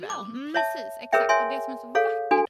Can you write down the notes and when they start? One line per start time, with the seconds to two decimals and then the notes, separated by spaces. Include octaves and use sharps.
0.10 D6
0.54 C#5 E5 A5
1.13 G#4 A#4 B4 C#5 E5 G5
1.29 C#5 E5 G#5 C6
1.95 G#4 A4 C#5 F5
2.31 D4 F#4 A4 G#5